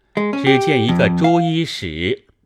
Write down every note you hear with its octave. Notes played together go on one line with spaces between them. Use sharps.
G#3
C#4
G4
F2
F5